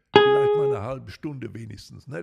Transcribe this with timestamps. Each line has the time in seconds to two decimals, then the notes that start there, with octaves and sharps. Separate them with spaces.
0.16 G#4